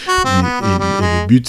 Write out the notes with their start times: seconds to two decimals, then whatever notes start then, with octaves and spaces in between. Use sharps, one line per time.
0.08 F#4
0.25 C4
0.42 B3
0.61 G3
0.79 G3
1.01 G#3